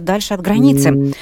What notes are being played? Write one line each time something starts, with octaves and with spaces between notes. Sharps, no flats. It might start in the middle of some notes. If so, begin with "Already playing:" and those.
C#3